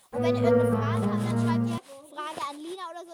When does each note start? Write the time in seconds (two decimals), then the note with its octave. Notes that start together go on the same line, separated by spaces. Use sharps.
0.13 A2 B3
0.42 A#3
0.71 A3
1.00 A#2 G#3
1.30 A#3